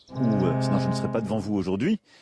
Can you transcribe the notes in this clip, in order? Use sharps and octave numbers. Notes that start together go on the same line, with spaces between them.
C3 G#3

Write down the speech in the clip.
où, euh, sinon je ne serais pas devant vous aujourd'hui,